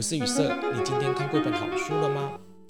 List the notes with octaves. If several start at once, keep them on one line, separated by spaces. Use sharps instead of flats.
B3
C#4
F4
G#4
F#4
G#4
F#4
F4
D#4
F4
F#4
G#4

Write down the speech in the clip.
我是雨色。你今天看过一本好书了吗？